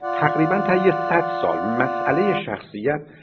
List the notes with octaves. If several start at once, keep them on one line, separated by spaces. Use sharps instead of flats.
F4 D5 F#5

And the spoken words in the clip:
تقریبا تا یه صد سال مسئله شخصیت